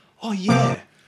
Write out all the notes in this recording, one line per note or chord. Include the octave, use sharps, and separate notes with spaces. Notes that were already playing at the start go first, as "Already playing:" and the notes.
C3 F3 A#3 D6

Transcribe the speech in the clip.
"Oh yeah,